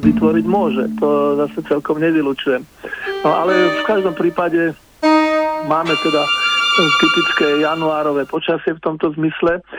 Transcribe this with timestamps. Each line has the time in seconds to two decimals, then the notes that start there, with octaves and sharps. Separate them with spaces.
0.03 A3 D4
3.04 G4
3.46 D#4 D5
5.03 D#4
5.85 D6 F6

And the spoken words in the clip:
vytvoriť môže. To zase celkom nevylučujem. No ale v každom prípade máme teda typické januárové počasie v tomto zmysle.